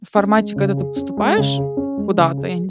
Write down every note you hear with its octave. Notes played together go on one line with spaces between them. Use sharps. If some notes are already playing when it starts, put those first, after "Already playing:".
C#4
G#3
C#3
G#4
C#4
G#3
C#3
G#4
C#4
G#3
C#3
G#4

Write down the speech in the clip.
формате, когда ты поступаешь куда-то, я не